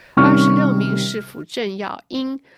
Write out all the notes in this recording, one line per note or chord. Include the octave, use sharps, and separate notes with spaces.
C3 D#3 G3 C#4 C#6 F6